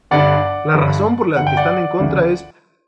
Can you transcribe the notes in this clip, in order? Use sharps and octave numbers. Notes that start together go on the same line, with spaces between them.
G1 G2 D3 D5 F#5
G1 G2 D3
G1 G2 D3 F#5
G5
D5 F#5
D2 C#3 E3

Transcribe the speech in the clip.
la razón por la que están en contra es,